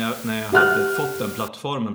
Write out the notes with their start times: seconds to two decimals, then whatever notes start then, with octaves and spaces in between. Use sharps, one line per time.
0.52 G4 F#5 F6 F#6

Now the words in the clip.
jag, när jag hade fått den plattformen